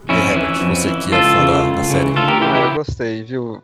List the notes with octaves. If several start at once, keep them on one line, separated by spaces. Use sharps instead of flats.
F2 C#4 E4
E3
F2
E3
C#2 F4 A4
C#3 E3
C#2
C#3 E3
D2 F4 A4
G4 A#4
C#3 E3 E4 G4
E4 G4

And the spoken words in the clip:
E Herbert, você que é fã da, da série? Ah, eu gostei, viu?